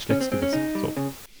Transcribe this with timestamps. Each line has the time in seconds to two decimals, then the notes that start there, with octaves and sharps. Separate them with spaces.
0.10 C#3 C#4
0.21 C4
0.32 G#3 C4
0.42 C#4
0.53 C#3 D#4
0.75 G3
0.97 C#3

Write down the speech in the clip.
schlechtes Gewissen. So.